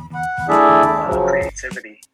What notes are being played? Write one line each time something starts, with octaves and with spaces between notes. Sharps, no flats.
F#5
A3 D4 E4 G#4 D5 E5
C#3 F3 F#3